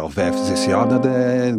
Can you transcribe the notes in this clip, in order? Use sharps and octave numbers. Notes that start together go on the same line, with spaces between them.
G#3 C4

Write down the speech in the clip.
al vijf, zes jaar dat hij